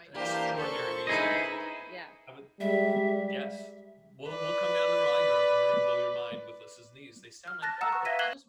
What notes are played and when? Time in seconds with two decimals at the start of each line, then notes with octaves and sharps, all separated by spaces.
0.14 E3 A#3 D4 G4 C5
0.57 D4 A4 A#4 C5 C#6
1.07 D#4 E4 G#4 B4 D#5
2.60 G3 G#3 E5
4.28 B4 D5
7.47 F6
7.62 A5 F#6 A6 A#6
7.81 F#5 A#5 D#6 E6 E7
7.93 B4 C#6
8.05 E5 F5 G#6 A#6 B6 D#7
8.19 F#6 G#6 C7 E7 F#7 G7